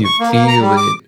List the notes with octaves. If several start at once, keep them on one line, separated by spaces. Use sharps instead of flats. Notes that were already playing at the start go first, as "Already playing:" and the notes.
C#6
A#3
A#3
A#5
G3
D6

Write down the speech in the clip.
You it. You feel it,